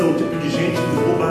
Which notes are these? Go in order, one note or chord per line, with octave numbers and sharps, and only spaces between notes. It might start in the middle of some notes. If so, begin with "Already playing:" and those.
Already playing: E3 D5
E3
D5
E3
B2 C#5
B2 B4
B2 A4